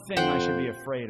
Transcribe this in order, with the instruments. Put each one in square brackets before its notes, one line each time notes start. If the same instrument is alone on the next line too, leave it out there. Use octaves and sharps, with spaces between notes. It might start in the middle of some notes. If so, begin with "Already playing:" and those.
[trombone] F2 [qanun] C5 F#5 G5